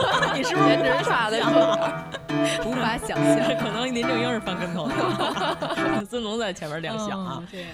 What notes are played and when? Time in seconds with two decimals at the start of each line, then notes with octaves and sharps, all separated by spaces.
0.12 E2
0.55 D3 A3 E4
0.99 E2
1.42 D3 A3 E4
1.85 E2
2.29 D3 A3 E4
2.72 E2
3.15 D3 A3 E4
3.59 E2
4.02 C3 G3 E4
4.46 E2
4.90 C3 G3 E4
5.34 E2
5.76 C3 G3 E4